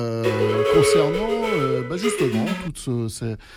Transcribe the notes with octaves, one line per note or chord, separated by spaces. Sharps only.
F#4 B4
G#4 B4
A4
G#4 C#5
A4
G#4 C#5
A4
G#4
B4
A4 B4
G#4
A4 B4
B4
G#4
F#4
A3
F#3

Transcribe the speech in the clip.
concernant bah justement toute ce,